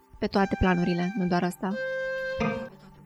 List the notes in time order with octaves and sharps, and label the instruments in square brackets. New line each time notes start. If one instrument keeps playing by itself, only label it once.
[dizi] G5
C5
[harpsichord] A#3 D#6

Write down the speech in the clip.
Pe toate planurile, nu doar asta?